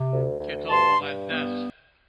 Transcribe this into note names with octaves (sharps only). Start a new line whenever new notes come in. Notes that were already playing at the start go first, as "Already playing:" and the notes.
Already playing: C3
D2
D2
G2 A5 C6
G2
B3